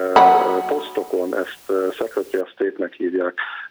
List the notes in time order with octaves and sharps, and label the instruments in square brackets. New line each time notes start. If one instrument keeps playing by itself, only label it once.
[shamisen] F#3 F#5 B5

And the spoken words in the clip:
posztokon, ezt Secretary of State-nek hívják,